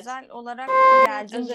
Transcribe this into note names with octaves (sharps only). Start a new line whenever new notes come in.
C5